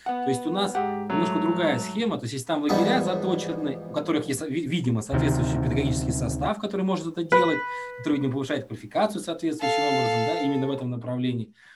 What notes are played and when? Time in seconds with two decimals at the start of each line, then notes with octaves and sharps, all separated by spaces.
0.06 B3 F#5
0.75 G#2 G4 F#5
1.10 F#3 A3
2.69 E2 G#2 E3 F3 G3 B3
5.12 D2 C3 D#3
7.32 B4
9.61 A4 F5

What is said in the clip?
То есть у нас немножко другая схема. То есть, есть там лагеря заточены, у которых есть, видимо, соответствующий педагогический состав, который может это делать, который, видимо, повышает квалификацию соответствующим образом, да, именно в этом направлении.